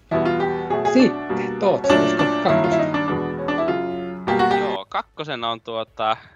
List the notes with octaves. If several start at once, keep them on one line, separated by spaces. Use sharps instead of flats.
E2 B2 G3 B3 E4
F4
G4
B2 F#3 A3 G#4
G#4
D4
B2 G3 A#3
C#4
A#2 F#3 A3 D4
D4
G2 D#3 F#3 A#3 E4
F4
E4
D#4
D4
E2 B2 G#3 B3 D4
C#4
D4
E4
F#2 C#3 F#3 F4
B2 G3 A#3 G4
F#4
G4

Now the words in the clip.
Sitten, Tootsi, olisiko kakkosta? Joo, kakkosena on tuota,